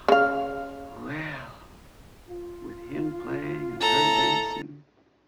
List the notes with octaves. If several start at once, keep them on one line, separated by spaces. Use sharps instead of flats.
C#3 F5
F4
A2 A4 A#5